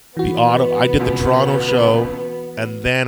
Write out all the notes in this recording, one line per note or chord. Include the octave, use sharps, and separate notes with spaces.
E3 B3 F#4
F1 C#2 B2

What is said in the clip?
the auto i did the toronto show and then